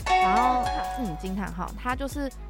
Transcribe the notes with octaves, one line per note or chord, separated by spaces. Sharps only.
F#4 C#5 A5
A5
G#5